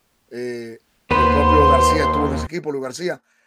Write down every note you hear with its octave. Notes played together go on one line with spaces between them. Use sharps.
D#2 B3 B4 C5 C6